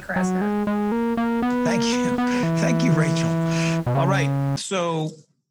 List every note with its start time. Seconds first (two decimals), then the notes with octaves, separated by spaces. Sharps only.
0.16 F#3
0.41 G#3
0.67 G#3
0.92 A#3
1.17 A#3
1.42 B3
1.68 A#3
1.93 B3
2.18 B3
2.43 E3
3.86 B2
3.95 C#3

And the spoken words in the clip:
Krasner. Thank you. Thank you, Rachel. All right. So